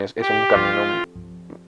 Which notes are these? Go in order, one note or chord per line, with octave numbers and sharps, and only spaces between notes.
G4
F4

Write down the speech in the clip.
es, es un camino